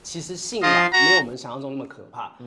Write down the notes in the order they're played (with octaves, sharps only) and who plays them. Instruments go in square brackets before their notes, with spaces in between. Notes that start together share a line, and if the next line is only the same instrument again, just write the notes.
[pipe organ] F3 F4 C6 [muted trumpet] D#5
[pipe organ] F#4 [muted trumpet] A#5